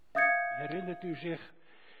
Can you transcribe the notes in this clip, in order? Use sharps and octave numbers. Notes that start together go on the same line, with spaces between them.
E5 F5 D#6 G6 G#6 C#7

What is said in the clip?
herinnert u zich